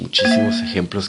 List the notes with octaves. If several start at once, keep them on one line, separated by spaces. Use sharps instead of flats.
C5
A#3
E5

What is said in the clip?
muchísimos ejemplos